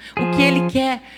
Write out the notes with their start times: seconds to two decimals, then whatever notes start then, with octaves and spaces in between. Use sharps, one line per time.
0.17 F3 G#4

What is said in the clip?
o que Ele quer